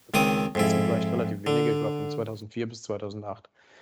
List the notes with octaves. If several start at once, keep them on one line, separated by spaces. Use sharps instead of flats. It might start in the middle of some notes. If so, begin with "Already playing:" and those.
C#2 D#3 C4 D6 D#6
F2 G#2 E4
D3